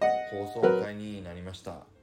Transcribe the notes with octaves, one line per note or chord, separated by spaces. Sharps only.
D#5 F#5
F#3 A#4 B4